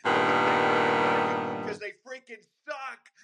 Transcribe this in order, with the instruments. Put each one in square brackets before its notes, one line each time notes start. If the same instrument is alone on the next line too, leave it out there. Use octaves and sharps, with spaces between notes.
[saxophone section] G2 A#2 D#3 G3 B3